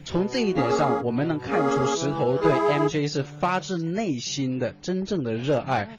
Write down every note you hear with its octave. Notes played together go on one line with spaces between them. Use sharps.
B2
A#3 C#4 G#4
B2
A#3 C#4 G#4
E3
E4 G#4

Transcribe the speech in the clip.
从这一点上，我们能看出石头对 MJ 是发自内心的、真正的热爱。